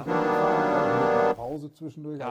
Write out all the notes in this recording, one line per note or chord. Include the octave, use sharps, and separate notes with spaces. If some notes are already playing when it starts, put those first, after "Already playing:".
D#3 F#3 G3 A#3 B3 D4